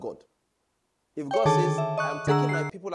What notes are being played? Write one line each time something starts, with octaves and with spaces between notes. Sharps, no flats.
C#5 G5
D3 D#3 G#4 A4 A5 D6
E5
D#5 C#6 F#6
D3 G#4 F#5 A#5 E6
F#6 C7